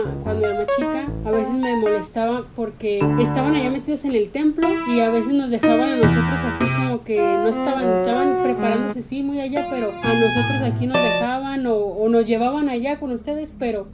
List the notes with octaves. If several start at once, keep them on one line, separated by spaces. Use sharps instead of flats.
C#2
F#2
F5
C#5
D#4
A1
C4
A#5
D#4
D2 D3 B5 E7
E4
D#4
E2
C3
F4
C4
F#3
F#4
G#3
F4 F5
B2 B3 G#5
A2
F3 F#4 D5 D#5 A5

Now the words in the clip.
cuando era más chica, a veces me molestaba porque estaban allá metidos en el templo y a veces nos dejaban a nosotros así como que no estaban, estaban preparándose sí muy allá, pero a nosotros aquí nos dejaban o, nos llevaban allá con ustedes, pero